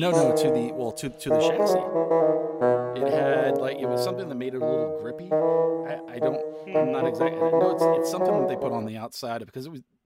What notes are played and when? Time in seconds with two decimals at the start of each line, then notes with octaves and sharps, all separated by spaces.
0.12 E3
0.22 D#3
1.30 D#3
1.42 E3
1.59 G#3
1.68 F#3
1.95 E3
2.10 E3
2.21 D#3
2.61 B2
3.01 C#3
3.12 D#3
3.22 C#3
3.33 D#3
3.44 C#3
3.82 B2
4.61 D#3
5.31 D#3
5.41 E3
6.21 D#3
6.74 D#3
7.01 E3
7.21 E3
7.41 E3
7.52 E3
7.61 F#3
7.81 E3
8.20 F#3
8.29 G#3
8.38 F#3
8.61 C#3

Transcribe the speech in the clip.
no, no, to the well, to to the chassis. It had like it was something that made it a little grippy. I I don't. I'm Hmm. not exactly. I know it's it's something that they put on the outside because it was